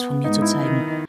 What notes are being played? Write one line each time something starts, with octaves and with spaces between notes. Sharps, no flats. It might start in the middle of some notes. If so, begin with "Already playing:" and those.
Already playing: B3
G#2 D#4
E4
D#3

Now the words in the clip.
von mir zu zeigen.